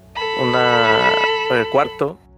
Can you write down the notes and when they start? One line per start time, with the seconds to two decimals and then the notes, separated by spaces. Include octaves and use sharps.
0.15 A4 B5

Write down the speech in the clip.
una eh, cuarto